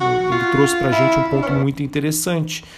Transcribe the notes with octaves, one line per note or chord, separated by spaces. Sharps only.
F#4
F4
E4
D4
C#4
B3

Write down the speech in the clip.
ele trouxe para a gente um ponto muito interessante